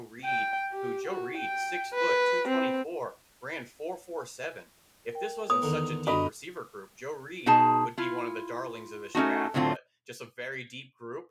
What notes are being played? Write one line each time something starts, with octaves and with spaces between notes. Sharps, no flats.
G5
G4
F#4
G5
B4
C4
A#4 G5
A2 B3 A4 B4 D#6
E2 D3 D#3
F#2 D3 G3 D4 F#4 D#5 B5
B2 D#4 G#4 A5
E4 F4
A3 C#4 D#4 F#4
A2 D3 F#3 C4 F4